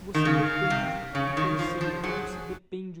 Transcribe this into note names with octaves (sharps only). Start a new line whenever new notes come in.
D#3
C#3 F5
C3
C#3 C#5
D#3
F3 C5
F3
F#3 G#4